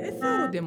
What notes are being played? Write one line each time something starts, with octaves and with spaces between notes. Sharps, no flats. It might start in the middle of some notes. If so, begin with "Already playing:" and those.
Already playing: B1 A2 F3 B3
C4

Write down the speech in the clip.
δεν θεωρώ ότι είναι